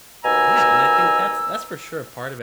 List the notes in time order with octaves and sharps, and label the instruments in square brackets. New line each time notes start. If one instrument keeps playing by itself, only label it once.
[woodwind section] D#2 B2 G#5 A#5 E6